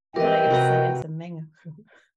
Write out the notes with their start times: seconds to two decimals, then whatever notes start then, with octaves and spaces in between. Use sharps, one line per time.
0.16 E3 C4 G4 A#4 D#5 G5
0.50 C3 F#4 B4 A#5